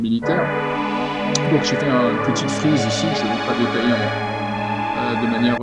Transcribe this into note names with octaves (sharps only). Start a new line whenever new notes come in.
D3 G#3 B3 D4 B4
A2 G#3 C#4 D5
F#5
G#5
A2 G#3 D4
A5
A5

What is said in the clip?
militaire. Donc j'ai fait une petite frise ici que je ne vais pas détailler en, de manière